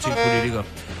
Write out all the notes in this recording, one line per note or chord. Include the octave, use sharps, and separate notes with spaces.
D#4
C#4
A#3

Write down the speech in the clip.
politiker.